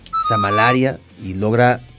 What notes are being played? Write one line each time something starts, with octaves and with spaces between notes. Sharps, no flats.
E6
D#6
D6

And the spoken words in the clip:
esa malaria y logra